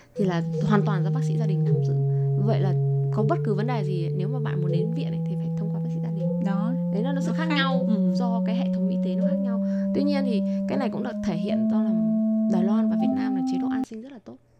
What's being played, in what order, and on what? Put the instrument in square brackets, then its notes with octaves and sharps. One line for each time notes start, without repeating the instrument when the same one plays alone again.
[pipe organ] E3
D#3
C#3
D3
E3
F3
F#3
G3
G#3
G#3
A3
C4